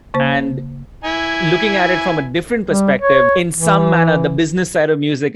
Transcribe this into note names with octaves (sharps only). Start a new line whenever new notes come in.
C#3 A#3 C5
E4 G#5
G3
C#5
E3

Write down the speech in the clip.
and looking at it from a different perspective in some manner the business side of music